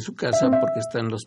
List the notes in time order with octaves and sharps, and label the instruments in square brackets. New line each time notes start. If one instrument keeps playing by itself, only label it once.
[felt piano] E5
C4
E5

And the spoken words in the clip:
su casa porque están los